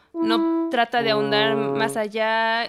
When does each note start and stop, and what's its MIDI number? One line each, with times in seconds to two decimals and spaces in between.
0.16 0.73 64
0.99 1.92 49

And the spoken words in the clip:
no trata de ahondar más allá.